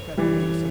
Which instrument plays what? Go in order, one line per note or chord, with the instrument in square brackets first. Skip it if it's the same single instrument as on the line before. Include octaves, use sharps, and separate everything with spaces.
[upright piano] E3 G3